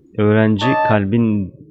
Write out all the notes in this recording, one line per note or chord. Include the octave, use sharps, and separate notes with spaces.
D4 C#5 D#5 A5